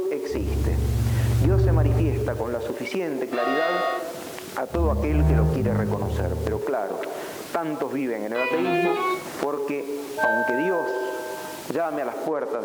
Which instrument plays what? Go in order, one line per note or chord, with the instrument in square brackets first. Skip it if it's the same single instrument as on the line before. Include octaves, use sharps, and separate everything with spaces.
[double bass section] C#2 G2 A#2
[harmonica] F#4 D#5 F5
[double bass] D2 G#2
D2 D#3
G#1 A2
D#2 A2
[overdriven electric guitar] B4
C3
F4
G#4
F#4
[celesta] D#5 A5 G6